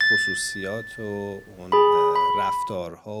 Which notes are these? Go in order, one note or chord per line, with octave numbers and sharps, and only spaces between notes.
A6
G#4 B5
B5